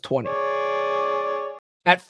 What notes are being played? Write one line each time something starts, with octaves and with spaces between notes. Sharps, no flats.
G#4 C#5 D5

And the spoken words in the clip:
20. At